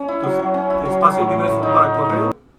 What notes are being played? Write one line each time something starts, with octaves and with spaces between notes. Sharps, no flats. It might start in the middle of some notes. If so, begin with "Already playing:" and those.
Already playing: C#4
E4
F#3
F#3
C#4
E4
F#3
F#3
A2
A2
A2
D#4
D#4
D#4
A2